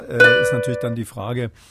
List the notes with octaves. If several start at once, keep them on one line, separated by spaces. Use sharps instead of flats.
B4 D5